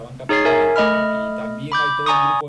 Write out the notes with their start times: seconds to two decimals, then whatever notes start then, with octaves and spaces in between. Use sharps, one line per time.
0.29 D#4 G#4 C#5 A6 C7
0.45 A#4 E5 G#5
0.76 A3 D#5 B5 F6
1.72 B5 D6 G6
2.06 D5 G#5 A#5 C#6 D#6